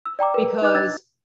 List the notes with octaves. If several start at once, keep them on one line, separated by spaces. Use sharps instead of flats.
E6
D5 G5 A#5 D6
A#4 B4
D#4 B4 D#5 D6 F#6
D4 E6 G#6 A6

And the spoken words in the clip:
because